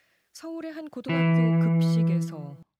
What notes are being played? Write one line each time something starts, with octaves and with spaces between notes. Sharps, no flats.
E3